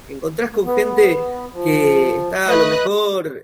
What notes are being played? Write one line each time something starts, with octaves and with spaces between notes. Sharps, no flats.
B3
F3
A3 B4 D#5 F#6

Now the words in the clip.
que, encontrás con gente que está a lo mejor